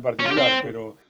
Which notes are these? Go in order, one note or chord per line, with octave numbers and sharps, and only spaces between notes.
C#4
F4
G4
C4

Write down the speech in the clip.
particular, pero